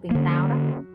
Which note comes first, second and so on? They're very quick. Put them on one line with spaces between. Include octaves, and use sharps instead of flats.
A#3 D3 C#4